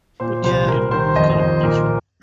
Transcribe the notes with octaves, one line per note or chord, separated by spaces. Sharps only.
A#2 C5
C2 C5
C2 A#4
D#3 C5
F2 D#5
F2 C5
A#2 A#4